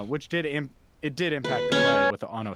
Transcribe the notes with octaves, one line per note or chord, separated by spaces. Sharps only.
B4
C#4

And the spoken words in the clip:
Uh, which did Im- it did impact the play with the on.